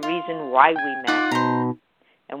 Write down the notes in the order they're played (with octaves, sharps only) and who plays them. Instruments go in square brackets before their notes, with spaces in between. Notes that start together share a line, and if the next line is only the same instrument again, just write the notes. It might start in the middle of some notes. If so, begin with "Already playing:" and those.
[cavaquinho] F4
[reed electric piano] G5 G#6
[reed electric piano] D#4 [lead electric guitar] F4 F#5 [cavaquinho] D6
[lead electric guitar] B2 [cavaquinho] C5 A#5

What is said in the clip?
reason why we met, and